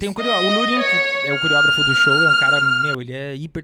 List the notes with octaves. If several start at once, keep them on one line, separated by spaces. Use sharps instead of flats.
D#5
C#5
F6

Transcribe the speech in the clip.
Tem um coreógrafo. O Lurian, que é o coreógrafo do show, é um cara, meu, ele é hiper